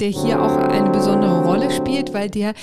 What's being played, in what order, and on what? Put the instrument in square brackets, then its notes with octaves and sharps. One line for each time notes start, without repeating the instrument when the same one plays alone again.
[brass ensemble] D3 F#3 G3 A3 C4